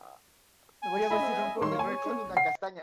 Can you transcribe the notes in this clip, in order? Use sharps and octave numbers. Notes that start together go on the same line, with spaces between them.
G#5
D#5 E5 B5
D#3 C#5 C6
G#5
F#5